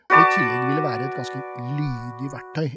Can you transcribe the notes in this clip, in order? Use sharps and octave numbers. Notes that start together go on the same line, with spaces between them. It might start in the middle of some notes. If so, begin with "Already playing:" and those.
F#4 B4 D5 A5